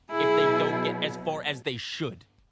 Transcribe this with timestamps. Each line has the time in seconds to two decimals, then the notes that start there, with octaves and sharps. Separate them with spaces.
0.11 B2 F#3 E4 G#4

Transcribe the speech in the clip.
if they don't get as far as they should.